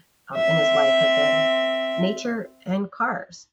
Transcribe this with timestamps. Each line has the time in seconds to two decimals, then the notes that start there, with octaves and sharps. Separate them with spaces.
0.35 C4 E5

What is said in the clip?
um, in his life have been nature and cars.